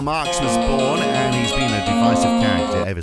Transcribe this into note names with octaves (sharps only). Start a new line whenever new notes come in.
F3 G#5
A#2
A#2
G#3
C#3 G#5
G#3
C#4 G#5
C#5
C#4 D#5
F5
C#4 F#5
A#3
F2
A#3
C4
G#2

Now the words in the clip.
Marx was born, and he's been a divisive character ever